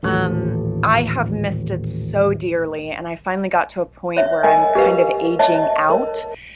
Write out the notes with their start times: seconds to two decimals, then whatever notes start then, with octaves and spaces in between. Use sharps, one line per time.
0.03 D#1 A1 A3
4.17 C#5 E5
4.43 A#4 D#5 G#5
4.75 G4 A#4 B4 F5
5.39 C#5 D#5 E5 A5
5.90 A#4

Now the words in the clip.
um, I have missed it so dearly, and I finally got to a point where I'm kind of aging out,